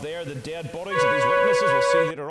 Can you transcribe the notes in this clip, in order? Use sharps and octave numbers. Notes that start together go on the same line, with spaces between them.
B4 C#5